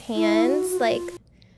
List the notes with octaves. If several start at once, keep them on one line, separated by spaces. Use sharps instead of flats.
E4
F#4
F#4
F4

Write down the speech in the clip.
hands, like,